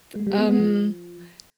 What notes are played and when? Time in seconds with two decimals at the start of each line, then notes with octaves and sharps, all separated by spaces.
0.16 G#3
0.27 G3
0.38 B3
0.49 B3
0.60 F3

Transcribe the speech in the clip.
Ähm,